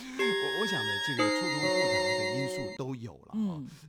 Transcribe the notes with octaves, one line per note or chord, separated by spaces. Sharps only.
G4 A#5 G#6 C7
D#4 C5 A#5 D#6 C7
F#3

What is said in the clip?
我我想的，这个错综复杂的因素都有了、哦，嗯